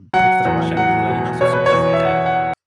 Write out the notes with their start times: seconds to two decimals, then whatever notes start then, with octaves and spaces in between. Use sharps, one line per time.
0.13 F#3 F#5
0.45 E2
0.77 F#3 F#5
1.09 B2
1.41 B2 C#5
1.53 B4
1.66 C#5
1.73 E2
1.93 E5
2.05 E2 F#5
2.26 F#5